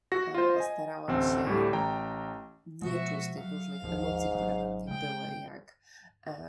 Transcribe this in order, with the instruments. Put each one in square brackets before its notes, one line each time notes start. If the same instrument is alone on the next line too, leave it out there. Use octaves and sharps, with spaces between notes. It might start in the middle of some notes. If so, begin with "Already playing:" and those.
[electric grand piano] F#4 A#6
F4 C5
D#5 G#5
A1 D2 C4
D2 A2 G3
A1 G5 A#5
[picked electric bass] B2 F3 G#3 [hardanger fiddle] F#4 E5
[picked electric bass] F#3 [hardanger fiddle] F5
[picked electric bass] G1 D#2 F3 [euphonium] G#2
[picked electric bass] G#1 F#3
[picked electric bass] C#3 G#3 [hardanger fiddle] G5